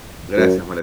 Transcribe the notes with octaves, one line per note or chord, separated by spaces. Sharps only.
F#2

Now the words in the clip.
Gracias, María